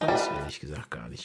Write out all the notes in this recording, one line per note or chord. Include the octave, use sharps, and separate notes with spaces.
D#4
G3
B4